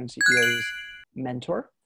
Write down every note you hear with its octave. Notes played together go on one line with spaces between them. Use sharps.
G#6
F#6
C7
D7
F#7